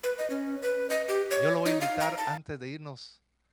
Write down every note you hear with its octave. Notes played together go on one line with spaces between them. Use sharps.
B4
D#5
C#4
B4
D#5
G4
C#5
D#4
F5
A#5
A5